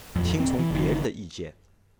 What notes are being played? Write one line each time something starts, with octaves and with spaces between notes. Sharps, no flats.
D#1 F2
D#1 C4
E3
F#1 D#3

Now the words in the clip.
听从别人的意见，